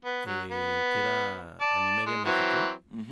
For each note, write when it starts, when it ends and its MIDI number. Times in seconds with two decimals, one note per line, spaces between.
0.05 0.23 59
0.26 0.42 54
0.51 1.39 59
1.61 2.02 74
1.61 2.02 81
2.06 2.24 56
2.25 2.71 52
2.25 2.71 54
2.25 2.71 60